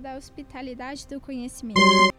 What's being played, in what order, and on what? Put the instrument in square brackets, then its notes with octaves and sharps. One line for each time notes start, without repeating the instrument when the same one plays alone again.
[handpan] F#3 G3 C#5 [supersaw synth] C6